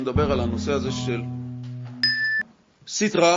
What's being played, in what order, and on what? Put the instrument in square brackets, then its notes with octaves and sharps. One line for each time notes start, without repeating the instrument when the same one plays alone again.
[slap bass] F2 G#3 B3
B2
[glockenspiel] A6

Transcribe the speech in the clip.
נדבר על הנושא הזה של סטרא